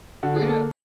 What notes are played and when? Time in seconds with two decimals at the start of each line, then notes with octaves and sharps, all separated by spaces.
0.23 D3 F#4
0.36 G#4
0.42 A#3
0.49 A4